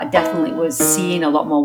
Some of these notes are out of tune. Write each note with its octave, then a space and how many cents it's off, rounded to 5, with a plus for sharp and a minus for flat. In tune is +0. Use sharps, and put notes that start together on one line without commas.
E4 -45 B4 +25 D#5 +35
D#3 +0 D5 +45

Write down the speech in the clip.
I definitely was seeing a lot more